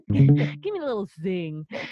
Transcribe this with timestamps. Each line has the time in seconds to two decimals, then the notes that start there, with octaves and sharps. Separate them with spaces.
0.10 G#2
0.19 C#3
0.29 D3